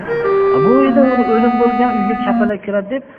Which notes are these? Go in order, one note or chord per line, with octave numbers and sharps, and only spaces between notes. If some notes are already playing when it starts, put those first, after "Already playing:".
A#4
G4
A#3
B3
B3
B3
A#3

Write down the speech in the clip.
Bu uyda o'lim bo'lgan uyga kapalak kiradi deb